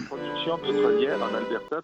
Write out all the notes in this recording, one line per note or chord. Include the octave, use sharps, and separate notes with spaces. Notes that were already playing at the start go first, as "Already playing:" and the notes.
D3 F3 B3 D4 B4
D3 G3 B3 D4 G#4
D#3 G3 C4 B4